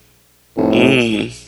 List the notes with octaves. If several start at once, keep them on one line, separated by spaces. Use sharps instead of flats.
F1 A2